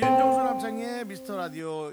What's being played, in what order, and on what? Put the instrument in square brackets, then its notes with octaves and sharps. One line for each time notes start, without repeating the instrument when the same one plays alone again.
[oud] C4